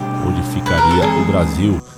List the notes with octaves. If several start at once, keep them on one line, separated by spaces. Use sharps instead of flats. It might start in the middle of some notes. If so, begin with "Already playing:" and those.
Already playing: B2 G3 D4 G4
B4
A#4
A4
G2 E3 G#3 C4 G#4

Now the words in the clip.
onde ficaria o Brasil